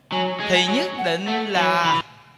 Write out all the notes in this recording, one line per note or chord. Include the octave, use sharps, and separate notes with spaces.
F#3 G#5
G#3
F#5
G#5
F#3
F#5
A3 F#5
F#3 G#5
E3 B5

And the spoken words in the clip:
thì nhất định là